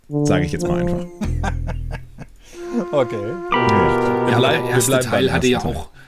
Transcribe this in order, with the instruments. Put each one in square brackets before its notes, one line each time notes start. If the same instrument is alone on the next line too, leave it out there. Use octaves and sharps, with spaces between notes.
[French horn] D3
F3
[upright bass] E1
[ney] F4
[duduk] B2 [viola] B3 A#4 [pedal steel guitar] G4 B5 D6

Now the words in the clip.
sage ich jetzt mal einfach. okay, okay, ja. spannend. Ja, aber der erste Teil hatte ja auch